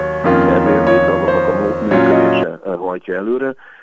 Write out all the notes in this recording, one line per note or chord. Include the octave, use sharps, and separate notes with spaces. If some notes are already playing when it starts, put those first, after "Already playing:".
Already playing: D#2 F#3 C#5
F2 D#3 A#3 C#4 F4
C#5
C#5
C#5
C5
A#2 F#3 C#4 F4 C#5
D#5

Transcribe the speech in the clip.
vezérlik, azoknak a működése hajtja előre.